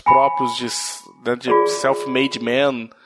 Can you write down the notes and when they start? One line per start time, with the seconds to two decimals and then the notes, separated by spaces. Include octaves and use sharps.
0.06 G#5 B5
1.48 F4 G#4 D5